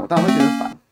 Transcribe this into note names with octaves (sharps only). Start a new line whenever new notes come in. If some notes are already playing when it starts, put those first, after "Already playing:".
F3 A3
A3 C4
A#3 C#4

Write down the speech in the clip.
我当然会觉得烦。